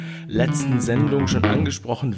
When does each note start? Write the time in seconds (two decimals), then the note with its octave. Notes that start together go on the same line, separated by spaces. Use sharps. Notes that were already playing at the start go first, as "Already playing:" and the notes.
Already playing: E3
0.36 E3
0.48 D3
0.60 C#3
0.71 B2
0.83 B2
0.96 A2
1.07 G#2
1.19 F#2
1.31 F#2
1.43 G#2
1.55 F#2